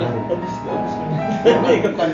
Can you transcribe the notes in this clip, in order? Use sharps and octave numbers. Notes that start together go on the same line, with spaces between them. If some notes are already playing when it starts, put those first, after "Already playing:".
Already playing: A#1 G#2 G3 B3 E5
A#5
A#5
A#1 G#2 G3 B3 G#5
E5
G5
A#1 G#2 G3 B3 A#5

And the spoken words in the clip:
ngaruh. habis habis Ini bukan